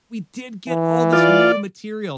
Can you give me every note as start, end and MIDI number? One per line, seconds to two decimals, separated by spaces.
0.68 1.51 52
1.13 1.52 65
1.13 1.56 74